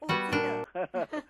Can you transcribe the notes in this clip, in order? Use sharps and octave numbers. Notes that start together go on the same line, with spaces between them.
G3 B3 F#4
A#2 D4